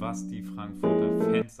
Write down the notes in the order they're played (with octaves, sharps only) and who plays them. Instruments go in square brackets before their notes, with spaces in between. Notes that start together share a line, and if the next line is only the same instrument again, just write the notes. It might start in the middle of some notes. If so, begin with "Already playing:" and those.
Already playing: [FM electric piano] F#3 B3 D4
[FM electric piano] F3 A#3 C#4 E4 [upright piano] G#3
[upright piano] A3